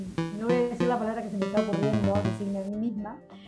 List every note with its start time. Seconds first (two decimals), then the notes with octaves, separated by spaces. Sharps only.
0.18 E3
0.49 F3
0.80 F3
1.42 G3
1.57 A3
1.73 E3
1.83 C#3
1.93 A2
2.03 G2
2.14 G2
2.25 A2